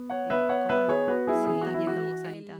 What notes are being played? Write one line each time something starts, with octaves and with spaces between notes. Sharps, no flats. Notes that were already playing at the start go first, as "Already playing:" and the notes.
Already playing: B3
C#5 F#5
B3 B4 E5
C#5 F#5
B3 B4 E5
G#4 C#5
B3 F#4 B4
E4 G#4
E3 G#4
F#4
E4
E3 F#4